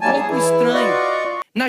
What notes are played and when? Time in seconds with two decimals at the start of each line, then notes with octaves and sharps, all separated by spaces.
0.01 D#3 F#3 G3 A#3 G#5 A5
0.16 G#4
0.29 E3 E4
0.74 F4 F#4 D5 D#5 C#6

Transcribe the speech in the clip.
corpo estranho. Na